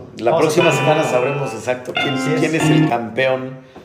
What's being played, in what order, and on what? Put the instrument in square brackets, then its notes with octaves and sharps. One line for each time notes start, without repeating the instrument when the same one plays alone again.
[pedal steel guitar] G4 A4 B4
C4 F5
D#3 C#4 F4 F5 A5